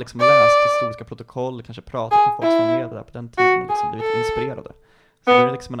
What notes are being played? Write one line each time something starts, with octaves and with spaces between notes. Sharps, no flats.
D5
G#4
E4
F#4
G#4
A4
B3